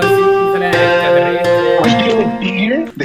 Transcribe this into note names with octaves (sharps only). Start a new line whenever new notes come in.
G4
F3
F3
A#3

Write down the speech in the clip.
así, y salen el extraterrestre. ¿O el tiro del tigre de